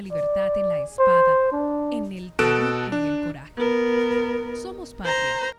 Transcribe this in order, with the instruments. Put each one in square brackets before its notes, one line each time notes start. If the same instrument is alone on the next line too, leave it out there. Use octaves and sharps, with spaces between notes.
[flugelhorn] D5
C5
D4
[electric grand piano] B2 A4 F#6 D7 E7
D4
[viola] B3 A#4
C5 A#5